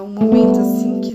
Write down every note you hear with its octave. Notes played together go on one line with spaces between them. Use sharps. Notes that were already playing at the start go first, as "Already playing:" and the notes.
A3
B3
G3